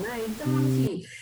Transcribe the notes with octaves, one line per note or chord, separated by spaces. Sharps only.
C3